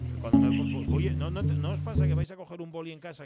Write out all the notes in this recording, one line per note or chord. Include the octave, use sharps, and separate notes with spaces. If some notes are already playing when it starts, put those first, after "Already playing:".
Already playing: E2 B2
F#2 C#3 A3 C#4
E2 D3
F#2 D3
E2 D3